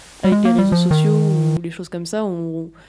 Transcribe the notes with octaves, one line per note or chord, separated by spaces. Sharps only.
G3
G#3
A#3
G3
F3
D#3